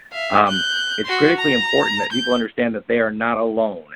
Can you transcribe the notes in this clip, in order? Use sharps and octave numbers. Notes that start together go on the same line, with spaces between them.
E5 F5
F#6 G6
F#4 C6
A#5
G6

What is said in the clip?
um, it's critically important that people understand that they are not alone.